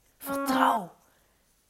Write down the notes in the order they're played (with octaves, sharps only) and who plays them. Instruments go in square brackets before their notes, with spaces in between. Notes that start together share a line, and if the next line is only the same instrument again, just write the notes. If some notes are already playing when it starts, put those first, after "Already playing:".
[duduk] C#4
C4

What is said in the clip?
Vertrouw.